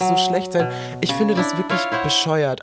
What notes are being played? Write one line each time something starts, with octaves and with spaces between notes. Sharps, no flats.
F#3
B2
C#3
D4 E4 D5
E4 F4 C#5 F5
E4 C5 C#5 F#5